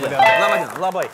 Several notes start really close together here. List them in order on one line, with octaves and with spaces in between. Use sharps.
G5 E5 A5 C5 D#5